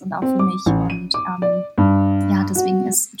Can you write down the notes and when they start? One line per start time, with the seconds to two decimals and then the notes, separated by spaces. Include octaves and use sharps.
0.22 C4
0.39 D6
0.66 A1
0.90 D#7
1.14 D6
1.42 D5
1.78 G2
2.55 F#4